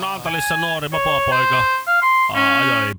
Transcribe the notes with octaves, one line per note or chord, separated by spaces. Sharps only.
G#5
C#5
C5
F5
C6
C#4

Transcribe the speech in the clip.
Naantalissa nuori mopopoika ää, ajoi